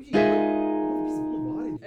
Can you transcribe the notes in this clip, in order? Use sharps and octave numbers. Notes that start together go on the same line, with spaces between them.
G#3 D#4 F4 G#4 A#4 E5